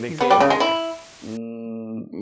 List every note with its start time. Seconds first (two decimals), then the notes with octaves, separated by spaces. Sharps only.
0.21 B3
0.30 G3
0.40 C#3
0.50 G#3
0.60 E4